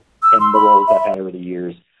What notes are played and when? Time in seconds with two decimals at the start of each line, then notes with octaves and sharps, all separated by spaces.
0.23 E6
0.40 C6
0.54 B5
0.88 E5